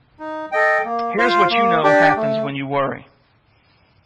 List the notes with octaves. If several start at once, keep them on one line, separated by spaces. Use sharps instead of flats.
D#4
A4 D#5 G5
A#3
F4 C5 F5
A#3
D4 G4 D5 G5
A3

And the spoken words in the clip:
here's what you know happens when you worry.